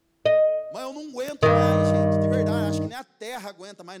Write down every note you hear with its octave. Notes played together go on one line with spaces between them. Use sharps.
D#5
G2 D#3